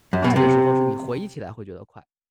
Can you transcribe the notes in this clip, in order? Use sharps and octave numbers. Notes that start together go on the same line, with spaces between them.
F#2
B2
C3